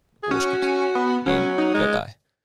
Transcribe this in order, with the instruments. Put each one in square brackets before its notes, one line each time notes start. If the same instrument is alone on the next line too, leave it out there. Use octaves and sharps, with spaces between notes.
[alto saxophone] G#4
[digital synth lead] C#4 [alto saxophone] F#4
[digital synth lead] C#4
B3
[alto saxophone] F#3 [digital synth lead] C#4
[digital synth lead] D#4
[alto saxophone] G#3